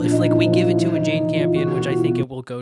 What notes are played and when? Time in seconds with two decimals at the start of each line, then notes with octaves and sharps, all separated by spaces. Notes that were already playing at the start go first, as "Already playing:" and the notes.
Already playing: A#2 F3 D4
0.12 D#4
0.19 F3
0.32 E4
0.46 F3
0.52 F4
0.73 E3 E4
0.94 D#4
1.00 E3
1.14 E4
1.28 E3
1.35 F4
1.55 B2 F#4
1.76 F#4
1.83 B2
1.90 F4
1.96 E4